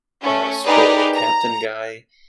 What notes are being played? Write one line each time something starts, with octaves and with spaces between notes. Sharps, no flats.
A3 C#4
D#4 G4 G#4 A#4 B4 D5
A#5